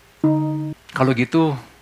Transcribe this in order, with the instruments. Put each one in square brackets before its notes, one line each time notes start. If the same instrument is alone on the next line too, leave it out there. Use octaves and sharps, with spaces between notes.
[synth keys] D3 [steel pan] D#4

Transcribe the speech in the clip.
kalau gitu